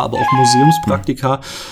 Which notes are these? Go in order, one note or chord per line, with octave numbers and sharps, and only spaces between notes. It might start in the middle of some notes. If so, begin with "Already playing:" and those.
A5
G#5
C6
G#5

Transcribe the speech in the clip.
aber auch Museumspraktika.